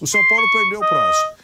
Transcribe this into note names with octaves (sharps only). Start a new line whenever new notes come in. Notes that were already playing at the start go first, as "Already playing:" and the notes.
C6
C#6
D#5